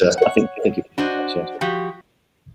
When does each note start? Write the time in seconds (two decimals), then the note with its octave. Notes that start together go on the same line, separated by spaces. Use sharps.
0.18 C#5 F#5
0.98 D4 F#4 C5 D#5
1.61 F3 F#4 G4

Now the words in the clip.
Uh, I think I think it would be the case. Yeah.